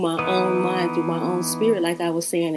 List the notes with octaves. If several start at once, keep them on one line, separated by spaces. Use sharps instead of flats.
E3 B3 D#4 B4 D#6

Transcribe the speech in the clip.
my own mind, through my own spirit, like I was saying